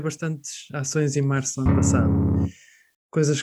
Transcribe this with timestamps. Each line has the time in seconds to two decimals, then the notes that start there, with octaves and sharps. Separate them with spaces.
1.66 F2 G#2 C#3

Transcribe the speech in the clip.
bastantes ações em março do ano passado. Coisas